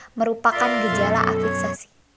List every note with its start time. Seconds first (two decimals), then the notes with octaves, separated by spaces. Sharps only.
0.52 F4 A#4 D5 E5 F5 C6
0.92 F#2 B2 A4
1.43 C#5